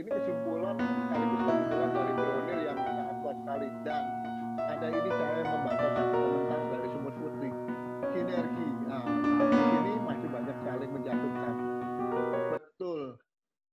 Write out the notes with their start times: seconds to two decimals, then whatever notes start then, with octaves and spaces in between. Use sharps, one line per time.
0.11 A#2 C#4
0.28 A#2
0.45 A#2
0.63 A#2
0.79 A#2 B3
0.97 A#2
1.14 A#2 A#3
1.32 A#2
1.39 F#4
1.48 B2 E4
1.66 B2
1.71 F#4
1.83 B2
1.95 G4
2.00 B2
2.17 B2 B4
2.35 B2
2.52 B2 E5
2.70 B2
2.77 G5
2.86 A#2 F#5
3.04 A#2
3.21 A#2
3.38 A#2
3.55 A#2 E5
3.73 A#2
3.89 A#2 F#5
4.07 A#2
4.24 A#2 F#5
4.41 A#2
4.58 A#2 E5
4.76 A#2
4.93 A#2 D5
5.10 A#2 B4
5.27 A#2
5.45 A#2 F#5
5.61 B2
5.70 E5
5.79 B2 D5
5.96 B2 F#4
6.13 B2 A#4
6.31 B2
6.48 B2
6.65 B2
6.82 B2
6.99 B2
7.17 B2
7.34 B2
7.51 B2
7.68 B2 B3
7.86 B2
8.02 B2 C#4
8.20 B2
8.37 A#2 B3
8.54 A#2
8.72 A#2
8.90 A#2
9.06 A#2 D4
9.23 A#2 D4
9.40 A#2 C#4
9.52 B3
9.58 A#2 A#3
9.75 B2
9.92 B2
10.10 B2
10.27 B2
10.43 B2
10.62 B2
10.78 B2
10.95 B2
11.12 B2 B3
11.30 B2
11.35 F#4
11.48 B2
11.59 F#4
11.64 B2
11.81 B2 F#4
11.99 B2 G4
12.12 A#4
12.16 B2 B4
12.33 B2 C#5